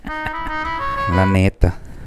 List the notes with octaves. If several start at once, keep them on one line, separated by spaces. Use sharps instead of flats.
D#4
E4
D#4
E4
C#5
C#5
B4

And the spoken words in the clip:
La neta.